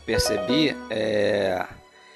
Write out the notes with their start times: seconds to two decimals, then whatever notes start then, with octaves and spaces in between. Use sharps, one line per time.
0.14 B4
0.26 D#5
0.37 D#5
0.49 B3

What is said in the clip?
percebi, é,